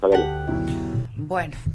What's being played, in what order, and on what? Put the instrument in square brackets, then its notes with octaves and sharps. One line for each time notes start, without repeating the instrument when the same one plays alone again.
[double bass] D2 [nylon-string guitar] G4 F#5 [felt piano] A5
[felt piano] F#2 B2 E4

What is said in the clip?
Adela. Bueno,